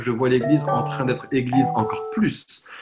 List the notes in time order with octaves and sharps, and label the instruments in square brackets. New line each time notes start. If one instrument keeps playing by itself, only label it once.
[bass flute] D3 [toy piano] A#4 E5
[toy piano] C#5 G5 D6
[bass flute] E3 [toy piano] F#5 G5
[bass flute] A4